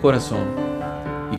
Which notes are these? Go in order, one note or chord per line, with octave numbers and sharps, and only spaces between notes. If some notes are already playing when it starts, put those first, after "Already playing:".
Already playing: E2
D3
G2 C4
D3 D4
D2
D3